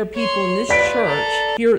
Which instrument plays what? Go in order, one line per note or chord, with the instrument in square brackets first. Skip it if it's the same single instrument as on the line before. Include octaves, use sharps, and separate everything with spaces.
[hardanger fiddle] C#5 C6
[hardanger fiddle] F4 B4 [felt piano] D5 B6 D7
[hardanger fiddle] A4 A#5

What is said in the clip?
are people in this church here